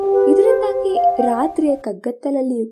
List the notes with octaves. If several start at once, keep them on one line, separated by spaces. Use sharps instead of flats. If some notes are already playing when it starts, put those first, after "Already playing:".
Already playing: G4
B4
C5
F5
G5